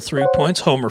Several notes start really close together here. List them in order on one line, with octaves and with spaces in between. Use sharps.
C#5 F#5 C5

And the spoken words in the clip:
three points, homer